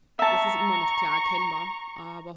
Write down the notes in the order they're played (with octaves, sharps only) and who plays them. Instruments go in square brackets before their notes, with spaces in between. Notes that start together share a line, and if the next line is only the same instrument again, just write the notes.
[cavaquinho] E5 A5 [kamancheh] A#5 C#6